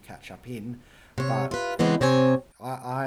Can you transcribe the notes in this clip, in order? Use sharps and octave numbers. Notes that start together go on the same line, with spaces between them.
C3 C#5
F4 B4
C#3 E3 G#3 B3 C4
C3 C4 C#5 G#5